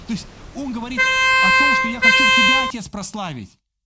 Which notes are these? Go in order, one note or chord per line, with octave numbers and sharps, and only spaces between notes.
C5
C5